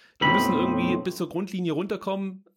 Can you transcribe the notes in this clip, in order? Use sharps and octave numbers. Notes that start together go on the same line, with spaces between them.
B1 F#2 A2 C4 B5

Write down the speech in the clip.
die müssen irgendwie bis zur Grundlinie runterkommen.